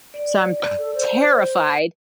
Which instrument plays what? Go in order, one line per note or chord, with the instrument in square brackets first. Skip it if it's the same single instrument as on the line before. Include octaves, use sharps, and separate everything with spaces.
[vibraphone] D5
[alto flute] A4
C5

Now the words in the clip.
So I'm terrified.